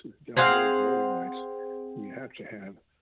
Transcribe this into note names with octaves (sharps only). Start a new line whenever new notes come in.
C4 G#4 F5 F#5